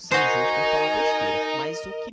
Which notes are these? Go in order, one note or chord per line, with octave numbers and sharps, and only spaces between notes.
D#4 F#4 A#4 C5 D#5 G#5